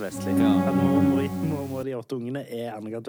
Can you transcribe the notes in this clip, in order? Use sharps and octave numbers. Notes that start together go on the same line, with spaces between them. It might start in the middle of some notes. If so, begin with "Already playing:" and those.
G2 F#3 C#4